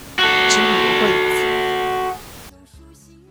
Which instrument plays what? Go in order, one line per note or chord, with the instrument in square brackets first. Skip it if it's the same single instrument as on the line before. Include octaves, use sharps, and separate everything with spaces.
[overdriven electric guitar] F#4 A4